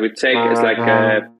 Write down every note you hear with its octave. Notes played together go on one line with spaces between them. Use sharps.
A#2
A#2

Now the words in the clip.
we take is like a